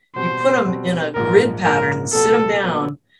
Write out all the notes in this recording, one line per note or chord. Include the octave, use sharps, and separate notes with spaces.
B2 G3 C4 C5
B2 G3 C4
A#1 G#2 F3 A#4
A#1 G#2 F3 A#4
C2 A#2 F#3 B3 A4
A#2 F#3 B3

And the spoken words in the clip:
you put them in a grid pattern and sit them down